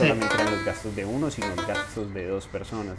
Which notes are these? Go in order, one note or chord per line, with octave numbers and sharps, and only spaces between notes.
C#4
D4
D#4
E4
D#4
E4
D4